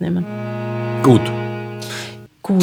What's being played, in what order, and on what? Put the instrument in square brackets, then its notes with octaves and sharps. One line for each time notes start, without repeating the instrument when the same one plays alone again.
[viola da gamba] A#2 G#3